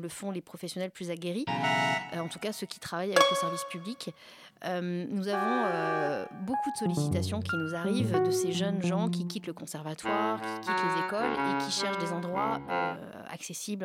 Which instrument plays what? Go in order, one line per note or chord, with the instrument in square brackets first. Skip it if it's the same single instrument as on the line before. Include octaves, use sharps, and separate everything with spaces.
[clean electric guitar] B1 C#3 E3 [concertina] A#5
[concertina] E5 F#5 A#5
[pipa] C#5 C#6
[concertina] F#4 G4 D5 G5 G#5
[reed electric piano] G#5
F3
D3
F#2
F6
G3
A2
F#4
F3
F3
[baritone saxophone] A2
A2
F#3
D2
C#3
G3
C#2
F2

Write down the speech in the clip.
le font les professionnels plus aguerris, en tout cas ceux qui travaillent avec le service public. nous avons beaucoup de sollicitations qui nous arrivent de ces jeunes gens qui quittent le conservatoire, qui quittent les écoles et qui cherchent des endroits accessible